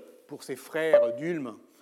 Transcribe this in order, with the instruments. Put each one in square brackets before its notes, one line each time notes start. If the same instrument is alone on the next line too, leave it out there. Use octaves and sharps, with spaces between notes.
[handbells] D5